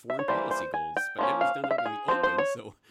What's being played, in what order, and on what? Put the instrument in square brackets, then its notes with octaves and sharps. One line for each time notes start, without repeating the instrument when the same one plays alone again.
[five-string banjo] E5
C#5
E3 G3 A#3 C5
C5
G#5
G5
F3 A#3 C#4
F5
F5
E5
F5
G#4
F3 C4 C5
C5
C#5